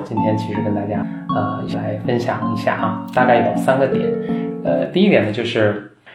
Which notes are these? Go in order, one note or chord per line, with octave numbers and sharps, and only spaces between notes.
F3 A#3 C#4 A5
D#3 A#3 C#4 A#5
F3 A3 C#4
D#3 F#3 C4 C#6
F3 A3 C#4
D#3 A#3 C#4
F#3 A#3 C#4 C6
F#3 A#3 C#4 A#5
F3 A#3 C#4 A5
F#5
F5
D#5
F3 A#3 C#4
D#3 F#3 A#3 C#4 A4
A#4
A4
F3 A#3 C#4 A4
F3 C4 C5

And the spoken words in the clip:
今天其实跟大家呃一起来分享一下啊，大概有三个点。呃，第一点呢就是，